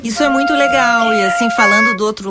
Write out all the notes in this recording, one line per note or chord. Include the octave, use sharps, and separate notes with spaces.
F5
C#5